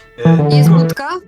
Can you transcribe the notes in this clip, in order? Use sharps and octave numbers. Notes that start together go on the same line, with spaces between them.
E3
D3
D3
E3